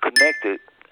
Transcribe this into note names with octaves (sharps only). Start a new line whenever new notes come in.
A6 C7